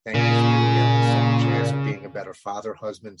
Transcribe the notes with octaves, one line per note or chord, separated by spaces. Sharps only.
A#2 C#3